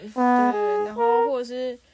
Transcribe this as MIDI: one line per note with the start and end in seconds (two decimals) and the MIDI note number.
0.17 0.50 59
0.53 0.86 68
0.98 1.25 70